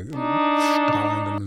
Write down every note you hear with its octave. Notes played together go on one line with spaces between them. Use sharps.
D4 D#4